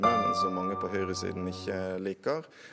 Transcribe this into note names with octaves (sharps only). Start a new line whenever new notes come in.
F#2 D5 F5 D6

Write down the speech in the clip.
med, men som mange på høyresiden ikke liker,